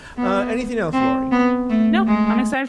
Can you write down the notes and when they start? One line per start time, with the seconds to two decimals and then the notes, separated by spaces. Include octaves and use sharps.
0.17 B3
0.93 C4
1.31 B3
1.70 A3
2.07 G#3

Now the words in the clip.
Uh, anything else, Lori? no i'm excited